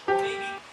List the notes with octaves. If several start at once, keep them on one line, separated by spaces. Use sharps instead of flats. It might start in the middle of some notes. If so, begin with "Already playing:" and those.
G4